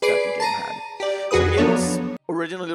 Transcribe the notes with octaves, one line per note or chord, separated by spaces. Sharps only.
G#4 B4 D5 C7 D7
A5 A#5 D#7
G4 D5
F2 F#4 G#4 B4 D#6
F3 F#3 B3 D4 A4 C#5